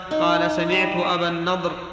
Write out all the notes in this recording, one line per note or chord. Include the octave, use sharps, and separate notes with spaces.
D#4
G3 B5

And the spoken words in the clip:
قال سمعت أبا النضر